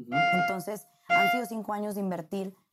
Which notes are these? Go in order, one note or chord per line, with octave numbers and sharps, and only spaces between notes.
F5
F5